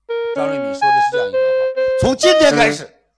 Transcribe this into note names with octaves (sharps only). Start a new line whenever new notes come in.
A#4
C#4
G#5
B4
C5
C5
D#5
D3